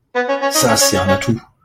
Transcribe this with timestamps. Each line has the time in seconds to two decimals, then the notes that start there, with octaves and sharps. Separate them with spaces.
0.15 B3 B4
0.29 C#4 C#5
0.42 C#4 C#5
0.55 D#4 D#5
0.69 C#4 C#5
0.81 C#4 C#5
0.95 C#4 C#5
1.08 C#4 C#5